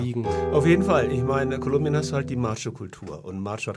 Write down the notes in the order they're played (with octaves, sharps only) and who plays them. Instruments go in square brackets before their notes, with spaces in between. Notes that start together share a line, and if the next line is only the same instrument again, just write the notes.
[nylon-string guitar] E2 G#4 [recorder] G4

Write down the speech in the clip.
liegen? Auf jeden Fall. Ich meine, in Kolumbien hast du halt die Macho-Kultur und Macho Mhm.